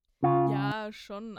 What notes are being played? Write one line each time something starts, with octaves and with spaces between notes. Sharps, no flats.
C#3 F4